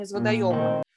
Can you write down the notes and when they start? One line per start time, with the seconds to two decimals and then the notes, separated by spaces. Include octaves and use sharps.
0.15 A#2
0.50 D#3 C4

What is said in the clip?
из водоема.